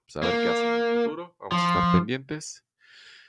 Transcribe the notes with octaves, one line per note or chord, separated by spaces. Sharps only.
A#3
F3